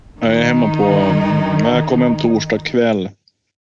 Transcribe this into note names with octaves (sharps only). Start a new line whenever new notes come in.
D#3 D#4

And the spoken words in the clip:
jag är hemma på... mm, Jag kom hem torsdag kväll.